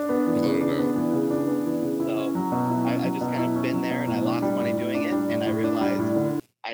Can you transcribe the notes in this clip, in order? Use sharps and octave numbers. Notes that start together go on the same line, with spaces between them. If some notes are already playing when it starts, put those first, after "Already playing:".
Already playing: D4
B3
E3
C#3
D4
B3
E3
C#3
D4
B3
E3
C#3
E4
C#4
F#3
B2
E4
C#4
F#3
B2
E4
C#4
F#3
B2
A2
D4
G3
A2
A2
D4
G3
A2
A2
D4
G3
A2
D3